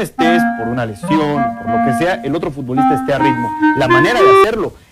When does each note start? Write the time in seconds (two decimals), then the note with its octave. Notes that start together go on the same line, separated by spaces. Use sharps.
0.19 C4
0.23 A#3
1.03 F3
1.08 G3
1.36 A#3
1.65 A#3
2.77 C4
3.19 D#4
3.62 D#4
3.90 F4
4.19 G4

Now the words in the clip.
estés por una lesión o por lo que sea, el otro futbolista esté a ritmo. La manera de hacerlo